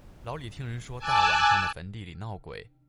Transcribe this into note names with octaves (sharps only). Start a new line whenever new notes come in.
G#5 A5 D6 E6 F#6